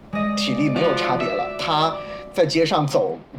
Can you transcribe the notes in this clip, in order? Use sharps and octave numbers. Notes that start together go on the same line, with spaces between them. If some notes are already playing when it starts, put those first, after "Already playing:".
G#3 D5 D#5
F3 F#4
E5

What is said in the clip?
体力没有差别了？他在街上走，